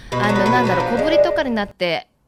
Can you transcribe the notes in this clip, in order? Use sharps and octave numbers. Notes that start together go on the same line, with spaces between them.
B2 B4
C#5
F#3 B3 D4
B4
B2 B4
F#3 B3 D4
F3
G#3 D4